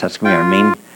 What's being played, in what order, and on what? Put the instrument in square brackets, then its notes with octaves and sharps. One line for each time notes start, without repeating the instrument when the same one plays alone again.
[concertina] F4 G5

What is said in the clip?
That's going to be our main